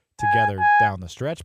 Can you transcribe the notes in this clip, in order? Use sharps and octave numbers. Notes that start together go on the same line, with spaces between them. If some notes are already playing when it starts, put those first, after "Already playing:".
G#5
G#5